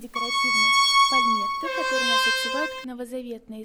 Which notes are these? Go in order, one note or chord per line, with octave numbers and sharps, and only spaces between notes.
C#6
C5